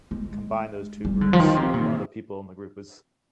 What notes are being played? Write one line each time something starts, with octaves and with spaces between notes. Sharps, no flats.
G#3
G3
D3
F3
D#3
C3
A#2